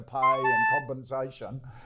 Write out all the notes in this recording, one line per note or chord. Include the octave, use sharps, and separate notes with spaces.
C6
C#6
A5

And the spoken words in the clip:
pay and compensation,